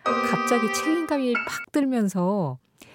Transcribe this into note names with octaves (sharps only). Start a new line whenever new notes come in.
A#3 B3 G4 C5 D#6
F6 C#7 E7